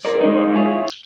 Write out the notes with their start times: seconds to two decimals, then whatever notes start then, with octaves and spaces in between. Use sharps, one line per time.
0.05 A#4 D5
0.21 G#3 D#4
0.53 E4 F4 G#4 A#4 C#5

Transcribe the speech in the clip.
So, um,